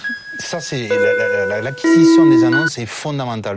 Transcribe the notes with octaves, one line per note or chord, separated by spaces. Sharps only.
G#6
B4
E4
F#6